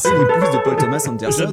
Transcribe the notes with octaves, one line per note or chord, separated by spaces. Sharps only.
B4
B4
A4
C#5
A4
G#4
A4
G#4